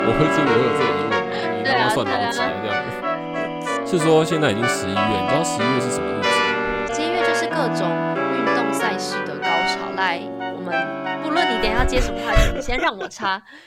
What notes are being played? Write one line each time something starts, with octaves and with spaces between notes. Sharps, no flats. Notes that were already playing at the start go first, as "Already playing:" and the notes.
Already playing: A#2 G3 C#4 E4
F#2 D3 A#3 C#4 F#4 A#4
B4 D5
G2 F#3 A#3 A#4 C#5
E4
B2 G3 C#4 E4 F#4
E4 G4
G2 F#3 B3 D4 C#5 E5
D5 F#5
E3 B3 D4 C#5 E5
C#5 E5
B2 A#3 C#4 E4 B4 D5
B4 D5
D3 G3 C#4 E4 C#5 E5
D5 F#5
E3 B3 D4 C#5 E5
C#5 E5
D3 G3 B3 E4 B4 D5
B2 G3 A#3 D4 B4 D5
B2 A#3 D4
A#4 C#5
E3 B3 D4
C#3 G3 C#4 E4
B4 D5
G2 D3 F#3 B3 A#4 C#5
G4 B4
B2 G3 C#4 E4 F#5 A#5
A#2 F#3 C#4
F#5 A#5
D3 G3 C#4 E4 E5 G5
F#5 A#5
G2 F#3 C#4 E4 F#5 A#5
A#2 A#3 D4
C#5 E5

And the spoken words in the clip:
我会心里会有这个疑问啊， 你他妈算老几啊？这样子是说现在已经十一月，你知道十一月是什么日子吗？十一月就是各种运动赛事的高潮。来，我们不论你等下接什么话题，你先让我插。